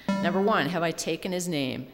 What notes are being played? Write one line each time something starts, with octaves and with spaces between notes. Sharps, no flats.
G3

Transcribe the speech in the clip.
Number one, have I taken his name?